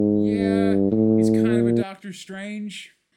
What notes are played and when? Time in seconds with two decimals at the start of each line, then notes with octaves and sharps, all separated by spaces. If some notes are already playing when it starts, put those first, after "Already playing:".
Already playing: G#2
0.37 G2
0.92 A2
1.48 A#2